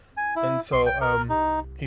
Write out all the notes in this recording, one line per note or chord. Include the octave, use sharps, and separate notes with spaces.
G#5
E4
C6
G5
A#4
D#4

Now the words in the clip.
And so um, he